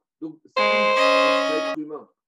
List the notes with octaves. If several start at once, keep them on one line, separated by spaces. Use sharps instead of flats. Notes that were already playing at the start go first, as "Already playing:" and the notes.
G#3 C5
C#4 D#5